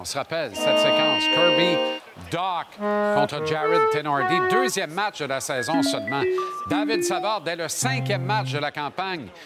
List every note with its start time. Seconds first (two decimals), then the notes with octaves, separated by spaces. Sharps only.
0.57 A3 B3 D#4 D#5 F7
1.32 A#3 G4 C5
2.79 G#3
3.35 D#3
3.62 A4
4.19 F#4
5.58 G#6
5.74 C#4
5.86 E5
6.07 B6
6.22 F#4
6.38 D6
6.71 D4
6.94 F4
7.16 F#5
7.82 C3 F5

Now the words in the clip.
On se rappelle cette séquence. Kirby, Doc, contre Jared Tenordi. Deuxième match de la saison seulement. David Savard, dès le cinquième match de la campagne